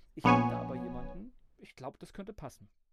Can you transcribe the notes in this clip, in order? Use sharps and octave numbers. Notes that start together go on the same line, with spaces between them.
A#1 B3 C#5 G#5